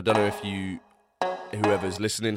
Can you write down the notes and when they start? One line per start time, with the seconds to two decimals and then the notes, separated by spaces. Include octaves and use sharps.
0.10 F#3
0.15 G#3
1.21 F#3
1.64 G#3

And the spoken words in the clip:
don't know if you, whoever's listening,